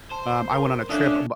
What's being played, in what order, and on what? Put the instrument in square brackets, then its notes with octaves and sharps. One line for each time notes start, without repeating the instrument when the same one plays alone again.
[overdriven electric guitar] C5 [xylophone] A5
[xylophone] A#4 A#5 C6
[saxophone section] F3 A3 D4 [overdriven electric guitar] C#4 [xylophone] D#6 E6 F#6